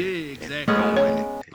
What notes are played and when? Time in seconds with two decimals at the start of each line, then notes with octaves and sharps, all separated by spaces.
0.68 G#3 A3 B3 C#4
0.97 C#5